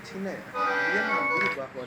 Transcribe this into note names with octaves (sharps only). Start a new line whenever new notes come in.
C#4 D4 B4 D#6
G5
C#6
B4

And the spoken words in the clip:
Cina ya. Dia ngambil bahwa